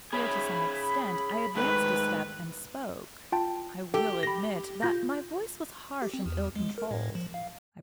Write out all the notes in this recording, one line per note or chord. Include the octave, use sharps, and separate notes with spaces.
G#4 C#5 E5 B5
G#2 D#3 A3 B4
F4 G5 A5
G4 A4
B5 A#6
F4 G6 A#6
G4
C4
E2
G#3
A#4
A2
F3
F5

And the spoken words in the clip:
fear to some extent, I advanced a step and spoke. I will admit that my voice was harsh and ill controlled. I